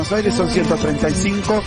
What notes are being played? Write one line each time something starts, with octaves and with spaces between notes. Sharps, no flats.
A#3
B3
A#3
G#3
A3
F#3